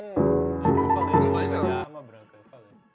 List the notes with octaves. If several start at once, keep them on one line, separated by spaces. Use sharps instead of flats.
E2 C#3 F#3
F#2 C#3 F#3 A5
B5
A5
B5
F#2 C#3 F#3 A5
F#3